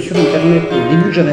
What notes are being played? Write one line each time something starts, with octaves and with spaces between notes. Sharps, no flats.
F#3 G#3 E4 G#4 D5 G5
D#4 F4